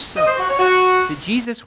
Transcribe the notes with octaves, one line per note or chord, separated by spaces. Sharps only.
D#5
C5
F#4
C#5
F#4